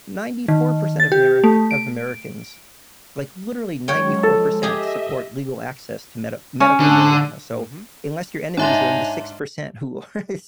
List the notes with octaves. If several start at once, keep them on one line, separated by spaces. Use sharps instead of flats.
D#3
A6
G4
A3
D7
F#3 G#3 C#4 C#5 G5
F3 G#3 A4 A5
G4 G#4 D#5 E5
C#4
D3
G#2 D4 D#4 C#5 E5 G#5 C6